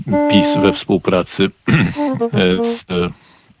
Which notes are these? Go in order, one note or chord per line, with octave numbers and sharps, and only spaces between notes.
D4
D4
C4
A#3
G#3
A#3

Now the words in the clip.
PiS we współpracy z,